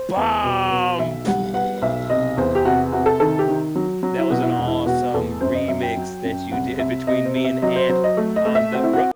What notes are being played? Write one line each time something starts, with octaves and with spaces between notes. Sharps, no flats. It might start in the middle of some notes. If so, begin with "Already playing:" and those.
Already playing: C5
E2
B2
B2
B1 E5
G3 F#5
B3 F#5
B1 E5
C3 D#5
E2 C5
G4
C3 F#4
C3 F#4
A4
D#3 A4
G4
D#3
F#3
F#3
E4
B2 F#4
E4
F#4
E1
E4
B2 F#4
E2 A4
F#2 C5
D#5
F#3 E5
G5
F#3
F#2
C2 F#5
C3 E5
C3 D#5
C5
C3
E5
F#3 D#5
C5
F#3 C5
D#5
A3
D#5
A3
E5
C4 F#4
E4
F#4